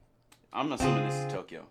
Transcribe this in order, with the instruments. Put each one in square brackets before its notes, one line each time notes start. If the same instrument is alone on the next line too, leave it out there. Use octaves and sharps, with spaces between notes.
[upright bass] C#3 D4 [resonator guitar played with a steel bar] C4 F4 G#4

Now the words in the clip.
I'm assuming this is Tokyo.